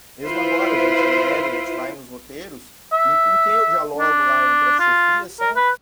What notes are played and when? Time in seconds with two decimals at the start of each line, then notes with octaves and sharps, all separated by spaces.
0.24 E4 F4 B4 C5
2.92 E5
3.99 D4
4.80 F4
5.40 A#4
5.56 B4